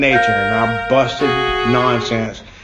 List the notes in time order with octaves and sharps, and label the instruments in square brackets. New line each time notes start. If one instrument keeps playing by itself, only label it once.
[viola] A#4 [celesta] F5 G6 A#6
[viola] F#4 G#4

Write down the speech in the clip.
nature and our busted nonsense,